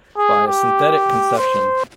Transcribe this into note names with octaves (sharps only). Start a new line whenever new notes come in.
G#4
G4
C5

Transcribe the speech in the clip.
by a synthetic conception